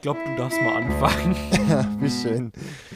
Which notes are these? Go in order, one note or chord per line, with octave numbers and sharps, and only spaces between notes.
E4
E4
D2
G#2
B2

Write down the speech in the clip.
glaube, du darfst mal anfangen. Ja, wie schön.